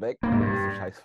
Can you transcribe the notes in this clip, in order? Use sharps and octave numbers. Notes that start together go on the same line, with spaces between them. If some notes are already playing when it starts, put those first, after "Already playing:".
A#3
G#2
G2